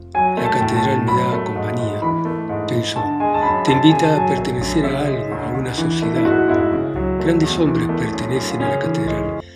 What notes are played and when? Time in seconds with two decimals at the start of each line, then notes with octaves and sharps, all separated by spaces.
0.14 F#3 G#5
0.37 A3
0.45 A5
0.60 A2
0.76 A5
0.85 A2
1.08 F#3 B5
1.32 A3
1.56 G#2
1.79 G#2
2.02 E3 B5
2.25 A3
2.49 G#2
2.72 G#2
2.96 D3 A5
3.20 G#3 G#5
3.34 A5
3.43 F#2 B5
3.67 F#2 A5
3.89 C#3 G#5
4.03 A5
4.13 F#3 G#5
4.37 A3
4.61 F#2
4.83 C#3 E5
5.07 G#3
5.31 D2
5.54 D2
5.77 E3
6.02 A3
6.16 E4
6.25 G#2 F#4
6.48 G#2 E4
6.72 C#3
6.96 F#3
7.19 A3
7.43 E2
7.66 E3
7.89 A3
8.13 F#2
8.36 F#2
8.60 C#3 C#4
8.83 E3
9.07 G#3